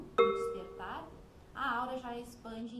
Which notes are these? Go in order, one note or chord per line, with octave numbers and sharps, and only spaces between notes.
G4 A#4 E6